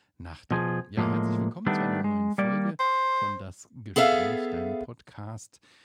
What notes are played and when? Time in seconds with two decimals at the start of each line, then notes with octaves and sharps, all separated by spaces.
0.51 B2 F3 G#4
0.97 A2 F3 G#3 A#3
1.66 D#3 G3 A3 B3 D4
2.04 G#3
2.38 G3 A#3 D5
2.80 C5
3.96 B3 G#4 A4 E5 F5